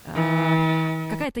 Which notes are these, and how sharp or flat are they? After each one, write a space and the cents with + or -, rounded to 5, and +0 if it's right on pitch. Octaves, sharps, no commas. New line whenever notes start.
E3 -45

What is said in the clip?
а, какая-то